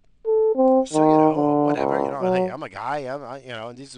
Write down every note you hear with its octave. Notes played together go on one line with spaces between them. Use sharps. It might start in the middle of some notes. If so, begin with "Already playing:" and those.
A4
C4
D#3
D3
C#2
F#3